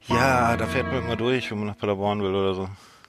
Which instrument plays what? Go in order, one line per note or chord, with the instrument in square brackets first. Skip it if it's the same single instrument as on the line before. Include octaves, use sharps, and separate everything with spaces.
[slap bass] F2 D#3 [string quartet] A#3 E4 [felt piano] A#5 C#6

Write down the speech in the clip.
ja, da fährt man immer durch, wenn man nach Paderborn will oder so.